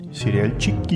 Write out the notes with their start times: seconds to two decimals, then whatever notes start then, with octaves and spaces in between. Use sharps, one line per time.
0.21 B2
0.35 D#3
0.50 F#1
0.62 G#2
0.76 E2